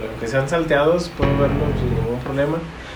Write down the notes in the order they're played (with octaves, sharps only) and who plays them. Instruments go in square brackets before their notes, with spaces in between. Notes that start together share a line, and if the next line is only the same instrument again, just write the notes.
[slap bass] F1 G#2 C3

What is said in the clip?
aunque sean salteados, puedo verlos sin ningún problema.